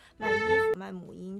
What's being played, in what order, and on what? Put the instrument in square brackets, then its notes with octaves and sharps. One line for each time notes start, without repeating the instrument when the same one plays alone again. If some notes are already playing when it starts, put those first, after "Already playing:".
[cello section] A4